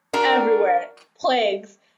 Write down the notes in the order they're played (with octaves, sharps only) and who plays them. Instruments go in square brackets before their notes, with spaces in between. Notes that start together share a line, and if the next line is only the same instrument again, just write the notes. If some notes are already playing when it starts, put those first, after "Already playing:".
[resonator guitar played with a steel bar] D4 F#4 A#4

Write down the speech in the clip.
everywhere. Plagues.